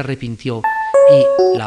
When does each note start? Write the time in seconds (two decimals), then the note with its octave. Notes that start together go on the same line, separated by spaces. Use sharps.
0.64 A5
0.94 C#5
1.39 F#4